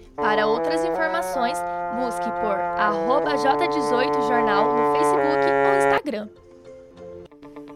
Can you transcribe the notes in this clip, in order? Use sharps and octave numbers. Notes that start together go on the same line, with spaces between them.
D3
E3
F#3
F3
E3
D3
C#3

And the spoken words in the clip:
Para outras informações, busque por J18jornal no Facebook ou Instagram.